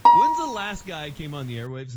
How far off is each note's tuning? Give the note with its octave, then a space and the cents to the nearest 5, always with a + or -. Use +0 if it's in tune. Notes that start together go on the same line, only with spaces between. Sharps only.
A#5 +35